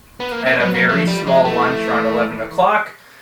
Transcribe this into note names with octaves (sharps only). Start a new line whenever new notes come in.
B3
A#3
C4
F#3 B3
A#3
F3 A3
G3
G#3
E3 A3